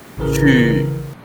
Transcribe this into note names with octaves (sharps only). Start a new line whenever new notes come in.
A1 C#3 E3 A#4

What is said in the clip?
去，